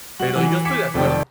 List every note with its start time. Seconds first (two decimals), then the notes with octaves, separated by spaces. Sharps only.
0.19 G3 F#4 F#7
0.36 E3
0.65 D6 G#6 B6 C#7 E7
0.94 F1 F2 D#3 D5 G5